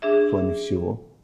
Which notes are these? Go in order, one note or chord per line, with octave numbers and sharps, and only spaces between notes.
D4 G#4 E5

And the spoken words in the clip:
в плане всего.